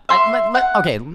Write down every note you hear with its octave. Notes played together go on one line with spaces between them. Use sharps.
E5 C6
F#5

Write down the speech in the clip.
I, let, let, okay.